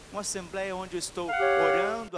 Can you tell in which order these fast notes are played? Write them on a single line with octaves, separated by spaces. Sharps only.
F5 F#5 G4 C#5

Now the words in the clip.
uma assembleia onde eu estou orando